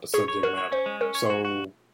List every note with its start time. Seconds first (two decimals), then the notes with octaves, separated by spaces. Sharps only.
0.14 G#4 C#5
0.28 C#5
0.43 F#4 A#4
0.58 C#5
0.72 C#4 C5
0.86 G#3
1.01 C#4 A#4
1.15 C#5
1.29 F#4 G#4
1.45 F#4